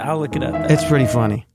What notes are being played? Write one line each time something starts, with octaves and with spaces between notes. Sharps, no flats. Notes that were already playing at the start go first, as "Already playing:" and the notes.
Already playing: A2 G#3
E2 D#3 G#3
E5
E5
D#5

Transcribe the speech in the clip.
I'll look it up. it's pretty funny.